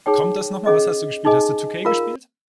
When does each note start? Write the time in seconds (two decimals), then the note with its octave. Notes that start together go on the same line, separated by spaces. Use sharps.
0.06 D#4 G#4 C#5 G5
0.66 C#4 G#4 D#5
1.25 D#4 G#4 D#5 G#5
1.85 F4 A#4 F5 A#5